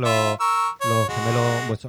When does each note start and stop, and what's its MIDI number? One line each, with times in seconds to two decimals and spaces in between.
0.05 0.31 65
0.05 0.31 76
0.40 0.69 70
0.40 0.69 85
0.40 0.69 88
0.81 1.07 73
1.08 1.69 56
1.08 1.69 66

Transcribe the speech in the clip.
los, los gemelos, pues,